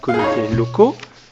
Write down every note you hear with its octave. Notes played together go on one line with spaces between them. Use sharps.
F5
G#4
D#4
C#5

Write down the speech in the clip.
comité locaux